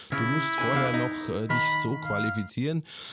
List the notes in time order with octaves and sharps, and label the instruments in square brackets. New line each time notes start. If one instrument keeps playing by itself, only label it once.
[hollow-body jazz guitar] C#3 [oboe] E4
[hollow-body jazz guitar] D3 G#5
E2 D3 F5
D#4
[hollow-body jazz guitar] D#3 [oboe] B5
[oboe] F5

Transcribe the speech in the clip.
du musst vorher noch äh, dich so qualifizieren.